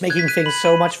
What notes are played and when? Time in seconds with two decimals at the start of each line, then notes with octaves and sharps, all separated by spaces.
0.10 F#6 G#6
0.19 B6
0.28 F#6 D#7
0.46 B5 F#7
0.65 B5 D#7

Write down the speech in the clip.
making things so much